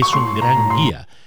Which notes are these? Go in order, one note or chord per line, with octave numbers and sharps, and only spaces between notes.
C#6
A2 C6
A#5
A2
C6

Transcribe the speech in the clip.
es un gran guía,